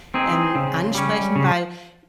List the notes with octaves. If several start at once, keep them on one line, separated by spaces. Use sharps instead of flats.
C4 D#4 G#4
C#3
G3 C#4
C#3